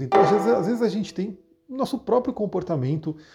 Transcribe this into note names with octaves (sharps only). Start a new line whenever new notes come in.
E3 G4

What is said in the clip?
Então, às vezes, às vezes a gente tem nosso próprio comportamento,